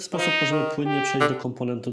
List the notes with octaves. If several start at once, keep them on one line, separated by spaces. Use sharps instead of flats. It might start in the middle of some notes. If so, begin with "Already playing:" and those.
D#3
F3 D#4
D#3
G4
D3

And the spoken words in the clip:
sposób możemy płynnie przejść do komponentu